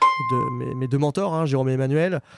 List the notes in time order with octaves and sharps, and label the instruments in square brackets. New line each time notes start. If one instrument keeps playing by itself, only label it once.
[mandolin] C6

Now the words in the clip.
de, mes, mes deux mentors, hein, Jérôme et Emmanuel,